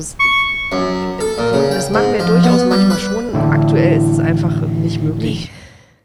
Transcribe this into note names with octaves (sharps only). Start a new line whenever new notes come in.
C#6
F#2
A4
A#2
C#3
G5
G#2
F3
B3
G3
B4
A2 D3 E3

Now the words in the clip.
es, äh, das machen wir durchaus manchmal schon. Aktuell ist es einfach nicht möglich.